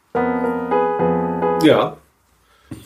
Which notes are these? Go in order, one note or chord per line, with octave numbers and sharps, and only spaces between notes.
F2 F3 B3 A#4
A#4
G#4 B4
F2 F3 B3 G#4 B4
G#4 B4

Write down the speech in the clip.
ja,